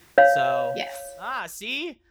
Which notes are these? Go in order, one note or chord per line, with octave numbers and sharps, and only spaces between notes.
C#5 F5